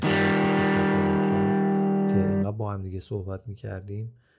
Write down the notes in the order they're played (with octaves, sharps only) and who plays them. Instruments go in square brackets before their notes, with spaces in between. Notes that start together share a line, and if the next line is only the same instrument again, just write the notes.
[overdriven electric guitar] D#3 G3